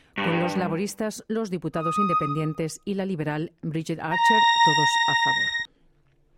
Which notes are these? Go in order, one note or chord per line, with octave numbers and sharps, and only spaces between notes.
G2
D#6
A#5 A#6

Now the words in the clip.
con los laboristas, los diputados independientes y la liberal Bridget Archer todos a favor